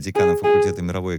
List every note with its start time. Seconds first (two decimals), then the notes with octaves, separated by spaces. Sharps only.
0.15 G#4
0.44 G#4